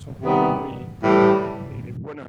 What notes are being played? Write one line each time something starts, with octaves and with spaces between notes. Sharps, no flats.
C3 D#3 G3 B3
A2 E3 G3